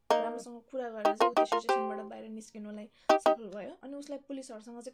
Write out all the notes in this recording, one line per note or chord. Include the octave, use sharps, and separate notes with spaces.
A#3 D#4
D#4 G4
F4 A#4
D#4 G4
F4 A#4
G4 C5
D#4 G4
D#4 G4